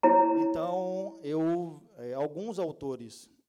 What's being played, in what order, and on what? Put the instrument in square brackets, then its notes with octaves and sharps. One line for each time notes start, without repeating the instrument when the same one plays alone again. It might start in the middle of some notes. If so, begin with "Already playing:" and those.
[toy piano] E4 C#5 A#5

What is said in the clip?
Então, eu, é, alguns autores